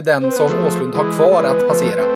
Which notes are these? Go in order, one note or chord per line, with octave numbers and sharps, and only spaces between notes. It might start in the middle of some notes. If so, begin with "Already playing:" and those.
C4 C5
B4
B3 A4
F3 A3 G#4
E3 G#3
A3
E3 G#3 B4
B3
F3 A3
B4
A3 C4